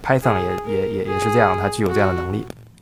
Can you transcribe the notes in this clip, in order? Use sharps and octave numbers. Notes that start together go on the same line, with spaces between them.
G#4
A#4
G#4
F#4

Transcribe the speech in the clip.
Python 也也也也是这样，它具有这样的能力。